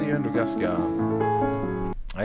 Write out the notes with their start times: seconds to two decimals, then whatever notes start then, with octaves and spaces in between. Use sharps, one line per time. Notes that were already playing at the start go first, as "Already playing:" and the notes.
Already playing: C#3 G#3 C#4 D4
0.13 C#3
0.34 C#4 E4
0.56 A3
0.63 E4
0.78 E3
0.99 A2
1.10 A4
1.20 A2 G#4
1.41 C#4
1.63 F#3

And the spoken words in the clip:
ju ändå ganska... Jag